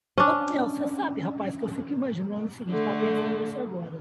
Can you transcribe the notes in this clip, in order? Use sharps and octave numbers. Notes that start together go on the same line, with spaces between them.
C#4 D4
D3 A3